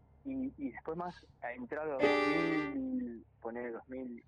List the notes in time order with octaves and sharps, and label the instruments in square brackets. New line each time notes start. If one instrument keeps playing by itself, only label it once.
[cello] D4 G4 [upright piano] G#4 D5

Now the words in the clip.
y, y después más a entrar a los 2000, poner